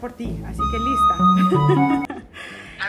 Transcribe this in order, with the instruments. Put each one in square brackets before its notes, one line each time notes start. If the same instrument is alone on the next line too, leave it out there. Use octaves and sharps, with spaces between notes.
[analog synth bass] A1
[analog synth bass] C#2 [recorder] D#6
[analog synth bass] F#3
[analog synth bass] D3 [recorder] B5
[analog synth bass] C#4 [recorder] F#5